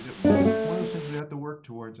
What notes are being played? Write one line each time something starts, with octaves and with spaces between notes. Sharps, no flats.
D4
G#3
C#4
G3
A3